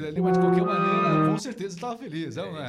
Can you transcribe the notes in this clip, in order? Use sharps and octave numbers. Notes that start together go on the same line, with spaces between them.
F3 F#4
G3 D#6
D#3